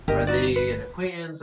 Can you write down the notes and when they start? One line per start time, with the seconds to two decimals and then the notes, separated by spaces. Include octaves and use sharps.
0.08 G1 G4 A#4 D#5
0.27 D#4 F#4 D5
0.56 B4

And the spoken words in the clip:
are they an acquaintance?